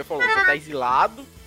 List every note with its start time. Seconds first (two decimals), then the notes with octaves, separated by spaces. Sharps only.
0.20 B4
0.27 A4
0.35 G4
0.43 F#4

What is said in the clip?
Ele falou: você tá exilado,